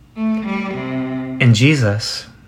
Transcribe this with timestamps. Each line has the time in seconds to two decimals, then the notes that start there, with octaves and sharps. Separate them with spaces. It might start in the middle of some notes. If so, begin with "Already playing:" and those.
0.16 A3
0.46 G3
0.75 C3